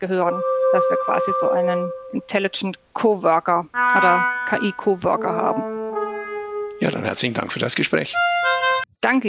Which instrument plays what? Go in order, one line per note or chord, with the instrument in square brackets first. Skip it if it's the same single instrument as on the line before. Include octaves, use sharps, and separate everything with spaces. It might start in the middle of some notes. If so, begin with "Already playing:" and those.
[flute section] C5 D6
[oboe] B3
[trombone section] A3
G#4
[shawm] F5
C5
C5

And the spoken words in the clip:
gehören, dass wir quasi so einen Intelligent Coworker oder KI Coworker haben. Ja, dann herzlichen Dank für das Gespräch. Danke